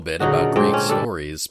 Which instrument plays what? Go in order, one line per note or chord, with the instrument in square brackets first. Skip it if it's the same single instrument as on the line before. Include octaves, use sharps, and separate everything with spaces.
[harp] C#2 A#2 D3 [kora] F#3 D#4 F#4
[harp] D4
[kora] G#2 G5
C#4
[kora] G3 D4 A4 [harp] C#6